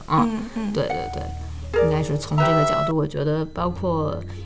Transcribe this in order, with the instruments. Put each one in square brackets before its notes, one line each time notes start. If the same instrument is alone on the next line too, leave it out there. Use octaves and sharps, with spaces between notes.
[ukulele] F#5
G#4 A#4 D5
[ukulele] G4 B4 A#5 [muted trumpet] E5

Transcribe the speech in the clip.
啊，对对对。应该是从这个角度，我觉得包括，